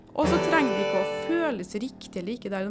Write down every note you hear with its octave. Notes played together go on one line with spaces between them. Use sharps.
E2 D3 E3 F#3 G4 A4 B4 D5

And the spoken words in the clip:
Og så trenger det ikke å føles riktig like der.